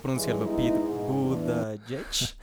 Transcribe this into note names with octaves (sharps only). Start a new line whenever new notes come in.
G2 D3 E3 F#3 G#3
G#3 B3 D#4 E4
G#2
E2 D4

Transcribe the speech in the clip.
pronunciarlo, Pete Buttigieg.